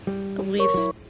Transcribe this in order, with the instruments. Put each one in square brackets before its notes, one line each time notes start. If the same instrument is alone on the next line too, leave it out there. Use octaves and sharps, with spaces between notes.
[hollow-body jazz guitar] G3
[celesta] A#4 C#5 C#6
[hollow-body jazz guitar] F#3 E4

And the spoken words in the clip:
leave?